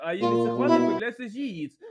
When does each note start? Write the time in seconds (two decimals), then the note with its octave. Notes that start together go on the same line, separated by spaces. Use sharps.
0.20 A#2 F4
0.56 B2
0.67 E4